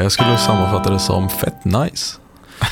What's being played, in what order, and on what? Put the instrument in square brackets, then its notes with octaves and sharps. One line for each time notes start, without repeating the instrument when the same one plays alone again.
[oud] A#2 G3 [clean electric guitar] E4 [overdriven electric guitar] G5